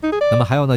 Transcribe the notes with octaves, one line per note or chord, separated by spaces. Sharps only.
D#4
G#4
D5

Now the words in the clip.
那么还有呢？